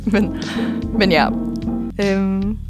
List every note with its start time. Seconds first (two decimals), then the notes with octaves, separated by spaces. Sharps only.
0.19 E3 A3 C4 D#4
0.56 E3 A3 A#3 C4 D#4
0.93 E3 A3 A#3 C4 D#4
1.05 A#3
1.17 A3
1.29 E3 A3 A#3 C4 D#4
1.67 E3 G3 A#3 C4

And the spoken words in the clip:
men, men ja. Øhm,